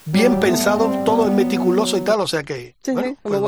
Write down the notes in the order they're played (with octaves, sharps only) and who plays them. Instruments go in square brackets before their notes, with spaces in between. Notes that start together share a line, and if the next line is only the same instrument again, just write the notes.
[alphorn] F#3 [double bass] G3
[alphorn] A3 [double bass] B3
[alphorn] G3 [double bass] C4
[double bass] B3
[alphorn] F#3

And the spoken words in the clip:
bien pensado, todo es meticuloso y tal, o sea que Sí, bueno, sí, pues como-